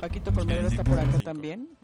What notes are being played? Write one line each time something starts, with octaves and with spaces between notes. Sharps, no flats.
F2
G2
G#2
A#2
C3
D#3
C#3